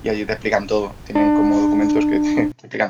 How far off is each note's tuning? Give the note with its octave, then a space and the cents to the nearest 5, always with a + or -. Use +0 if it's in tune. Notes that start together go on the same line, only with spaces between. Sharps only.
D4 +30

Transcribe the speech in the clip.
Y allí te explican todo. Tienen como documentos que te, explican.